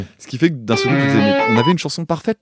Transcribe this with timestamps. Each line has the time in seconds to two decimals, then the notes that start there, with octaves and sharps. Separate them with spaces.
0.74 G4
0.89 C#3
1.18 C#4
1.39 A4
1.57 B5